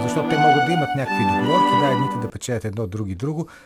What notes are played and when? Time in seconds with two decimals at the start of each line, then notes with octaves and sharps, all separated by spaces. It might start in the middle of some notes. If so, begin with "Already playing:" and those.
Already playing: E3 B3 D4
0.30 F#5
1.06 G3 B3 D4 A5
1.44 B5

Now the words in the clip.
Защото те могат да имат някакви договорки, да, едните да печелят едно, други друго,